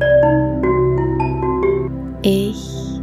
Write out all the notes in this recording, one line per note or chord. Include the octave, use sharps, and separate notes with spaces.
D5
D#4
F#4
E4
A5
F#4
G4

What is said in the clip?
Ich